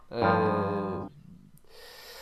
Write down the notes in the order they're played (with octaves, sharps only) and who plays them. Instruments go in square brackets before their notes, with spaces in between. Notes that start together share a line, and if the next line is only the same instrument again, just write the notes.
[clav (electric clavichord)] G2 F3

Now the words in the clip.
Eh,